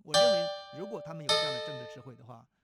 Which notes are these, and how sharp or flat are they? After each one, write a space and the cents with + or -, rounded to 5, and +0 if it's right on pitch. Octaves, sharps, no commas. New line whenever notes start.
D5 +0 G5 +10
A4 +0 D#5 -30